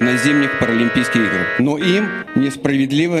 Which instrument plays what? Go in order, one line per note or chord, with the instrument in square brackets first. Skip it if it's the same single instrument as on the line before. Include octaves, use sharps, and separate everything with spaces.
[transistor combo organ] G#4 A#4 B4 C#5 D#5 E5
F#3 A#3 G4
D#4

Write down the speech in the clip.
на зимних Паралимпийских играх, но им несправедливо